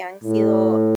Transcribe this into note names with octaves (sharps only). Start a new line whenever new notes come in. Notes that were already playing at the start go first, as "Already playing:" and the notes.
A2